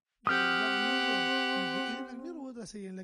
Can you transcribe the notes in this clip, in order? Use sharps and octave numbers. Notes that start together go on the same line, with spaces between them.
C4 G4 F#5 D#6 F6 G6